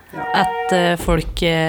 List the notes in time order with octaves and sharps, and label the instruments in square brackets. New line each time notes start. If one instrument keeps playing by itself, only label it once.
[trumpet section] A#4 [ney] F#5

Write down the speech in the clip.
Ja. At eh, folk